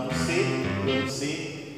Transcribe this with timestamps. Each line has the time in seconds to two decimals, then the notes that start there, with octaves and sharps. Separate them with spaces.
0.12 E2
0.30 C3
0.64 G2
0.88 C4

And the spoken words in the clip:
ano C, e o ano C